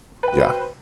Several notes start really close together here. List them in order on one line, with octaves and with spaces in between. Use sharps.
B4 G5 F#4 C5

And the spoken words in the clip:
Yeah,